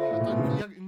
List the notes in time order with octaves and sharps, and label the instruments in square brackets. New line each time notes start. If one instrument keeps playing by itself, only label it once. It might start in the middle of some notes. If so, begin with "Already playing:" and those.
Already playing: [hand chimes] F4 A4 C5 E5
[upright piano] A2
A#2
B2
C#3